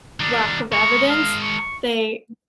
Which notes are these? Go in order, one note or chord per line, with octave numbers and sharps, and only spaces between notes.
D#3 G3 D4
G#3 A#4 C#6
F5
C#6